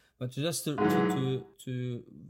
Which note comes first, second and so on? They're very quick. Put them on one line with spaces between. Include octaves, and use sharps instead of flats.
G#2 F#3 E3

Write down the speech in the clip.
But just to to to, to